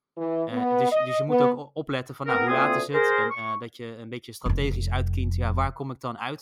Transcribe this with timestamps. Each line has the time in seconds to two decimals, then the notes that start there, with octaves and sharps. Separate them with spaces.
0.18 E3
0.52 B3
0.92 D#5
1.29 B3
2.27 B3 C4 A#4
2.48 D2 A#3 C4 F4 G#4 D#6
2.93 G#4 A#4 C5
3.31 C#6
4.46 F1 F2